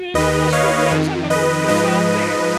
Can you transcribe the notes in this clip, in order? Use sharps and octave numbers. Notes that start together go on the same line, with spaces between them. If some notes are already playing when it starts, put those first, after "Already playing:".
D#2 D#3 B4 D#5
C#5 F5
F2 D#3
B4 D#5
G#2 F3 B4 D#5